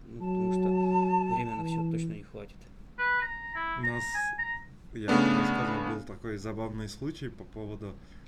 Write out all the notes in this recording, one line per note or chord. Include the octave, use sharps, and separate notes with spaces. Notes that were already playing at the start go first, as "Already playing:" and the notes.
F#3 A5
E3
B4
A#5
E4
A#5
G#5
A#5
C#3 A3 B3 D4